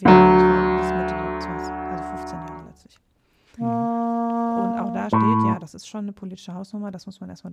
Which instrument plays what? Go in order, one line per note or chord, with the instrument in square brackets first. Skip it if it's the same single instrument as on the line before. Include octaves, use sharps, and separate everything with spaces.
[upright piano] D2 F#3
[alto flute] A#3
[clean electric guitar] A2